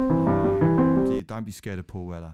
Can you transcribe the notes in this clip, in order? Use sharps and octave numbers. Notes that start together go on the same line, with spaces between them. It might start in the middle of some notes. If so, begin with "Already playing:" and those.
Already playing: C4
E3
G2
G3
E3
C4
G3